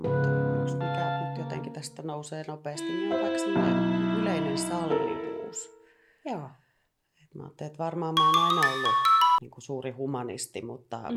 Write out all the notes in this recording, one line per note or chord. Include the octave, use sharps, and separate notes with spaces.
G#2 C#3 F3 B3 B4
F5 A5
A#3
E4
C5 E5
B1
A4 A#4
C#6
D6
D#6
A6
C#6
E6
B5